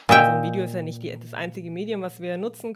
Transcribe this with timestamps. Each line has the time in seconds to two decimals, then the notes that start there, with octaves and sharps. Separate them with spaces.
0.09 A#2 D#5 E5 G5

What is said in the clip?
Also ein Video ist ja nicht die, das einzige Medium, was wir nutzen